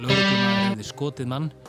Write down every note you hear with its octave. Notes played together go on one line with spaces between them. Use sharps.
G3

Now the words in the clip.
lauruglumadur hefði skotið mann